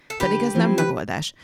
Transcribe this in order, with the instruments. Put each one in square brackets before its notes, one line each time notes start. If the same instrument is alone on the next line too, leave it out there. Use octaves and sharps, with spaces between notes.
[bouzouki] A4
[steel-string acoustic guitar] D3 [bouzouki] G4 B4
[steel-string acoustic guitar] F3 C4 E4
[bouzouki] B4